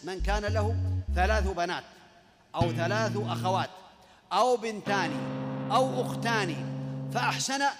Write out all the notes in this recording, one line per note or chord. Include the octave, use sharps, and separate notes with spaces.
G#1
F#2
C#2
A#2 D3 D#3
C#2 C4